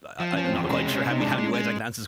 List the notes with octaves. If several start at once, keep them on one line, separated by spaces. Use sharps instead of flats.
F3
F3 C#4
C4
E2
G#3 C#4
C3
C#4
C3
D#4
G#3 D4
G#3
C#4
G#3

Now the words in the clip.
I, am not but, quite sure how many, how many ways I can answer this